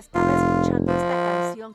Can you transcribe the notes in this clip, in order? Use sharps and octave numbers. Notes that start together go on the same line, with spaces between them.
F1 F4
F3